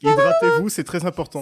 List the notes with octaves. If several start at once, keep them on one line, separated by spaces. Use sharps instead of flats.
A4
C#5
E5
A#4